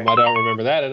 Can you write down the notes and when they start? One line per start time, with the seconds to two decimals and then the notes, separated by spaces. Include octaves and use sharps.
0.08 C6
0.17 E6
0.27 A#5
0.36 C#6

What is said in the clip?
Um, I don't remember that at